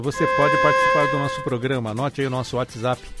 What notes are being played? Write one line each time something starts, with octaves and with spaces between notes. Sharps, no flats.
C5 G#6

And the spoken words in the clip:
Você pode participar do nosso programa. Anote aí o nosso WhatsApp: